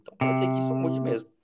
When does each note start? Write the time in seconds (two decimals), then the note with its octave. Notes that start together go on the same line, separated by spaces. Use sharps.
0.21 C3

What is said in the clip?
Então, pode ser que isso mude mesmo.